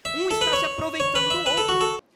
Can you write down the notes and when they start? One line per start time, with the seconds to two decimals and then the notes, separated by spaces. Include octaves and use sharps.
0.05 E5
0.31 A4
0.41 B4
0.53 C#5
1.00 C#5
1.15 B4
1.30 E5
1.46 B4
1.57 A4
1.69 F#4
1.81 A4